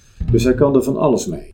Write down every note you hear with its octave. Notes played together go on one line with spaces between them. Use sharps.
D#3
A#2
D3